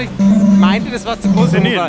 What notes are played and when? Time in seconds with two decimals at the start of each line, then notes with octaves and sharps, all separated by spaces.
0.19 G3
0.31 A3
0.40 G3
1.24 G3
1.32 F3
1.40 E3
1.48 F3